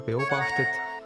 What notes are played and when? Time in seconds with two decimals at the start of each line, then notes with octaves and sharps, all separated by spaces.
0.19 C#5
0.30 F#5
0.41 A#5